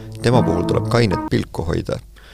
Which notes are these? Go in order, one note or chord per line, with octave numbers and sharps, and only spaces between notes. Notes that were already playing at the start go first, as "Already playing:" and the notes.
Already playing: A2
E3 A3 D#4
A2
D#4